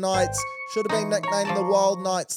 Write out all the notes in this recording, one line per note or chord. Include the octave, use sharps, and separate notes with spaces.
G#1 C5 G5
C#6 C#7
E3 G#3 D#4
C#5 A#5 C#6
F3 D5 A5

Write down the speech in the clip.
Knights. Should have been nicknamed the Wild Knights.